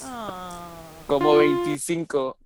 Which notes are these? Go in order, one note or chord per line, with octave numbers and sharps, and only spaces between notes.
F4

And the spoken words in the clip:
Ah. Como 25.